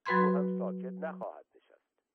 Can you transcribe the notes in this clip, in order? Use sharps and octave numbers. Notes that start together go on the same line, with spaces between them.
F#3 F#4 B4 B5 C6 G#6